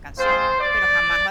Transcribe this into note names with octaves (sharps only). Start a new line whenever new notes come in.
G#3 C4 F4 C5
D5